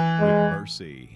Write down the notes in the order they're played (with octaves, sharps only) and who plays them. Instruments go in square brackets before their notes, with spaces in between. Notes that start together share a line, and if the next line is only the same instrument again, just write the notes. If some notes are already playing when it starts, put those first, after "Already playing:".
Already playing: [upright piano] E3
[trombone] G#3